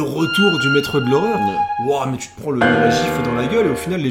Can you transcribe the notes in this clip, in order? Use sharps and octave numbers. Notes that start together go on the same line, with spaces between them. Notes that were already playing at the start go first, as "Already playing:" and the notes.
F6
G#5
D#2 B3 F5 F#6 G6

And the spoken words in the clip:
retour du maître de l'horreur. Waouh mais tu te prends le- la gifle dans la gueule et au final les